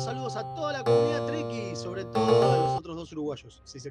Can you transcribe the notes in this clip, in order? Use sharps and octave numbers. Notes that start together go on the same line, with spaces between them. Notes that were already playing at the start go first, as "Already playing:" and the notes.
Already playing: C3
A#2
A2
A#2
C3